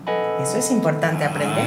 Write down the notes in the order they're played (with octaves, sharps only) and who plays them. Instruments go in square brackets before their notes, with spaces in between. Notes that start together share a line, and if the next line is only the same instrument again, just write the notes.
[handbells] A4 B4 D#5 F#5 G#5 B5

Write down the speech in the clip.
Eso es importante aprender.